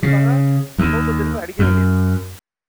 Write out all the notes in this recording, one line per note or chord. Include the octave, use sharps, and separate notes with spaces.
C#3
D#2
F#2